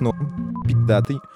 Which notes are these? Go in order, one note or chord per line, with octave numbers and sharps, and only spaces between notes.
F3
A#3
A#2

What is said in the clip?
норм, пиздатый,